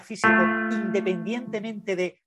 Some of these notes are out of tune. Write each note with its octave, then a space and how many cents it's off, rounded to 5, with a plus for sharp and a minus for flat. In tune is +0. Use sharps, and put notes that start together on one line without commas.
A3 +0 F4 -20